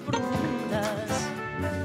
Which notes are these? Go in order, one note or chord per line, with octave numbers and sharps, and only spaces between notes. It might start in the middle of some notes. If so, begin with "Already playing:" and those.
B3 A#4 C5 C6